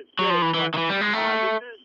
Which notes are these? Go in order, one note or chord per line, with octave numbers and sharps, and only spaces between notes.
F#3
F3
E3
E3
D#3
E3
G3
G#3
A3